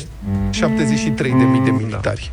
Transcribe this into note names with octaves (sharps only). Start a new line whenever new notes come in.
G2
A3
C3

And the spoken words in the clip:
are 73 de mii de militari.